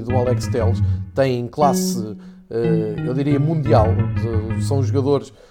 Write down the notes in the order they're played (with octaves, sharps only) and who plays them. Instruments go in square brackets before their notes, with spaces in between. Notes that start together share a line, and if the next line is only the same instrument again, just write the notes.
[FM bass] G#2
A2
G#2
F#2
G#2
F#2
F#3
E3
D#3
C3
A2
E2
F#2
G#2
A2
G#2
F#2
G#2